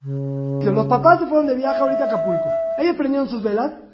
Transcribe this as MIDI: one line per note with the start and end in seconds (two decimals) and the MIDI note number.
0.01 1.14 49
1.64 2.80 76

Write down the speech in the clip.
Los papás se fueron de viaje ahorita a Acapulco. Ellos prendieron sus velas.